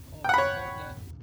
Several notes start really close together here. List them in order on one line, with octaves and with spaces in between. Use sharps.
G5 F#5 B5 C#5